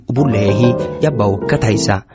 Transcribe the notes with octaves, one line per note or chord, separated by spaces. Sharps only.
F#2 F5
D5
D#3 G3 C5
C5
D2 B4
C#3 F3 A3
C2 A#4
C3 E3 A3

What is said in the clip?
ubulehehi yabbaw kataysa